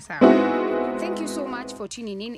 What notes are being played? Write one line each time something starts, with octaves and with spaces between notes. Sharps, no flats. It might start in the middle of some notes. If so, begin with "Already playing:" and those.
G#3 B3 C4 D#4 E4 F#4